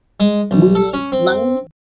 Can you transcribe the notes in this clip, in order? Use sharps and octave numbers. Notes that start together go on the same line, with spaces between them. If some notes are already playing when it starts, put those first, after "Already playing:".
G#3
B1
A4
C#4
C4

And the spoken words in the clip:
Mưa, nắng